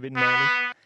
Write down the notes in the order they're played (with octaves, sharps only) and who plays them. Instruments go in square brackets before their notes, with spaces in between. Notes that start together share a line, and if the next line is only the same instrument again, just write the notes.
[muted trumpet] B3